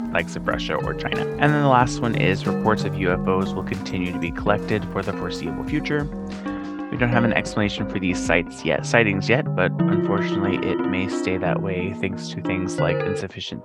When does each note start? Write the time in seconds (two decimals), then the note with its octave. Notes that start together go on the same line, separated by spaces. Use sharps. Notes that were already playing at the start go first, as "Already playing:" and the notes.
Already playing: A#3
0.13 F3
0.46 D4
0.80 D3 A#4
1.13 A3 A4
1.47 D3
1.80 D4
2.14 D3
2.46 G3 A#4
2.80 D3
3.12 G3
3.46 G3
3.80 C4
4.13 C4
4.46 F3 A#4
4.79 F3
5.13 C4 A#4
5.46 C4
5.80 G3
6.12 G3
6.46 D4
6.79 D4
7.12 G3 C5
7.46 G3
7.80 C4
8.12 C4
8.47 C4
8.79 D3
9.13 G3
9.46 D3
9.79 F3 E4
9.93 F4
10.05 E4
10.12 F3
10.18 F4
10.32 E4
10.44 C4 F4
10.57 E4
10.70 F4
10.79 C4
10.84 E4
11.12 D4 F4
11.46 E3
11.80 A#3
12.13 E3
12.45 D4 F4
12.78 D3 C5
12.89 A#4
13.00 A4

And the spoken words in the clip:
likes of Russia or China. And then the last one is reports of UFOs will continue to be collected for the foreseeable future. We don't have an explanation for these sites yet, sightings yet, but unfortunately, it may stay that way thanks to things like insufficient